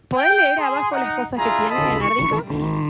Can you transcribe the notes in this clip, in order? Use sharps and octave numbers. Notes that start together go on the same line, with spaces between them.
G5
G#4 C6
D#4 F#5
D4 E4 F4 G#4 A#5
F4 A4 D#5 A5 B5 D#6
C#6